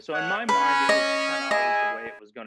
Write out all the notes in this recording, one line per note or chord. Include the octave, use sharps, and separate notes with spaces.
A3 C#5 F#5
C#4 B4
D#5
E4 G#4 D#5 G#5